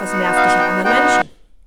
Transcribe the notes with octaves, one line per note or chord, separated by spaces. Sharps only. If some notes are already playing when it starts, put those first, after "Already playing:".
Already playing: B3 D#4 F#4
F#5
F5
G5
B3 D#4 F#4 G5